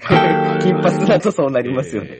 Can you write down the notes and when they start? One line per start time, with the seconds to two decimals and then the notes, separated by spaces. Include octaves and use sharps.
0.12 D#3 F#3 A#3 G4 A4 G5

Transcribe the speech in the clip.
はいはいはい金髪だとそうなりますよね。